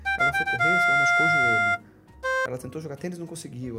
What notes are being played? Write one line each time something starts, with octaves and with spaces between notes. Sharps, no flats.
G5
F5
G5
G5
F5
C5